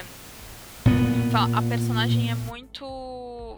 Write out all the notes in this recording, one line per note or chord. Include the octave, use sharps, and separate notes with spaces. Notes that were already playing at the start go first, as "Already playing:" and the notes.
A#2 B3